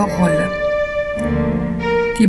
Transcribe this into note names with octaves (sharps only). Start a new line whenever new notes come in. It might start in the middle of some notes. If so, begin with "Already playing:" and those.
Already playing: D#2 D3 F3
D5
D2 D3 F3 A#3
A#4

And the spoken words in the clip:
Rolle. Die